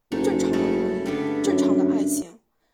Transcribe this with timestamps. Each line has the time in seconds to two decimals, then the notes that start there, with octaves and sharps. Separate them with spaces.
0.12 F#1 G#2 A3
0.53 C#3 A3 E4
1.06 G2 D3 B3
1.44 F#2